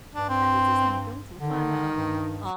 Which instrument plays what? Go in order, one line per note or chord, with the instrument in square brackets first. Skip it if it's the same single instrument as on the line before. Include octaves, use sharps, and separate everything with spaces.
[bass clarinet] G2 [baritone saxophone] D4
[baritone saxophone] C4
[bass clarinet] D3 [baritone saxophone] D#3
[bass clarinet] G2